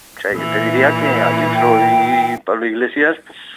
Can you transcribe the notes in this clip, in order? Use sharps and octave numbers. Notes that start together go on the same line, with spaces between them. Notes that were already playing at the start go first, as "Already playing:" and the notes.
A#2 E3
G5